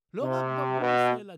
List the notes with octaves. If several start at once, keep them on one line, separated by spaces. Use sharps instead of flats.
C3
B2